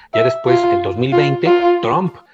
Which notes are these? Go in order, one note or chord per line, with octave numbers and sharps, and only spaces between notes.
E5
F4
F4
F4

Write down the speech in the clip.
Ya después, en 2020, Trump